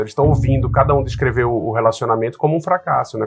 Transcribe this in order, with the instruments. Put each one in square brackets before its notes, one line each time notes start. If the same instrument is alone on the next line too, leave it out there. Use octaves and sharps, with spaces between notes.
[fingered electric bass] E1 C2 A2 C#4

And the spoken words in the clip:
Eles estão ouvindo cada um descrever o, o, relacionamento como um fracasso, né?